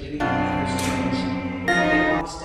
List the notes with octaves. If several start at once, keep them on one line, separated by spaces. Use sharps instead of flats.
F#2 B2 C4 D4 F4
F3 D#4 F4 A#6